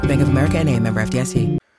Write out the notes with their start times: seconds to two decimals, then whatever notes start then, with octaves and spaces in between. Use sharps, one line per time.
0.03 F#2 D3 F#3
0.15 F3
0.28 F#3
1.36 D3 F3